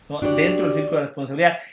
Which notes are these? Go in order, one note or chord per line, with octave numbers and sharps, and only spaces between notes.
D4 F#4 G4 C5 D5